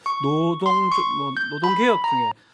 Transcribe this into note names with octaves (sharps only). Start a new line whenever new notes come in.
C#6
C6
C#6
G6
B5
A#5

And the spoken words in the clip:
노동 주- 노- 노동 개혁 중에